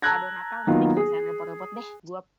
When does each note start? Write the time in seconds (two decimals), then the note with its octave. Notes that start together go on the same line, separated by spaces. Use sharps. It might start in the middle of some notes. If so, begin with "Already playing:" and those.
0.02 A5 A#5 E6 F#6 G#6 A#6
0.67 D#3 F#3 A#3 B3 D#4 F4
0.97 G#4